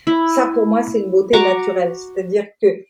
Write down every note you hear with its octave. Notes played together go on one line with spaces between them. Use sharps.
E4
F#4 A#5 C#6 D6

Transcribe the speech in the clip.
Ça, pour moi, c'est une beauté naturelle. C'est-à-dire que